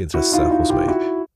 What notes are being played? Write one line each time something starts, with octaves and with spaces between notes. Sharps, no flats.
E4 F#4
D#4 F4
D#4 F4
F4 G4
E4 F#4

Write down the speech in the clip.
intresse hos mig.